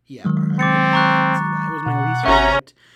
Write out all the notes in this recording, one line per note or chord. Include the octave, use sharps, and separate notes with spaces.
D#3 F#3 G#3
C4 D6 A6 C#7
A#5 C#6 F#6
B2 F#5
G#1 C#4 E5 A#5 C#6